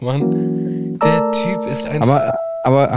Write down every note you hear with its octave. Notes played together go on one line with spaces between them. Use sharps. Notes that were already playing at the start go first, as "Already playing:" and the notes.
E3 F#3 A#3 C#4 F#4
A3 A#4 D5 A5 A#5 E6
E5